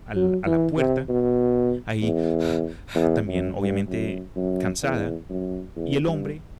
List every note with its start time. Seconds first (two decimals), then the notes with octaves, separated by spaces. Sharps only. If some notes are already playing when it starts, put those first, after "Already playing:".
0.16 F#3
0.46 E3
0.77 C3
1.09 B2
2.02 E2
2.96 E2
3.27 F#2
3.57 G2
3.88 F#2
4.36 F#2
4.83 E2
5.30 F#2
5.76 E2
6.07 G2